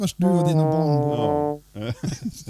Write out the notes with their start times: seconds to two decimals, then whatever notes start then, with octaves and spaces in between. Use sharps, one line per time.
0.23 F3
0.54 D#3
0.85 D3
1.18 D3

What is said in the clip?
var du och dina barn bor. Ja.